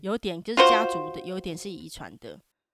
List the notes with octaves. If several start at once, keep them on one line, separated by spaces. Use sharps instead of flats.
F4 F#4 C5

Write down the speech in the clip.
有点就是家族的，有一点是遗传的。